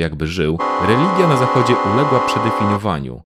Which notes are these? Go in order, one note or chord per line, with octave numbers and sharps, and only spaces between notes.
C4 D4 F#4 G#4 B4 C6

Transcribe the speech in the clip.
jakby żył, religia na Zachodzie uległa przedefiniowaniu.